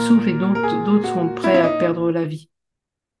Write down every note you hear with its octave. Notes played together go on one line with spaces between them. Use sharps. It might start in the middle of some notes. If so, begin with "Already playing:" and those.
Already playing: A#2 A#3 A#4
A#4
G#4
F#4
E4
E4
D#4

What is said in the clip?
souffle et d'autres sont prêts à perdre la vie.